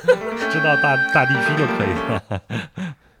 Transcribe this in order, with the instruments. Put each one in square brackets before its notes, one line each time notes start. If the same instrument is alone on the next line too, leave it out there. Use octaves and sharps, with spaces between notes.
[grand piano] G3
A3
A#3
[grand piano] A3 C#4 [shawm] G5
[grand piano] G3 A#3
F3 A3
F3 A3
G3 A#3
F3 A3
A3 C#4